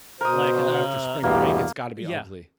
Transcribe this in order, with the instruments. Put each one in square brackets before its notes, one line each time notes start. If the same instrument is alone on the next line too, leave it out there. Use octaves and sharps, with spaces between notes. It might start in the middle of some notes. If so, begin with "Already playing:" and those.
[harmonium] B2 C5 [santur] A#4 D#6
[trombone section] E2 G2 B2 [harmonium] A3 G4 [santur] A#3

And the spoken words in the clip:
Like Oh, after uh, spring break, it's got to be yeah, ugly.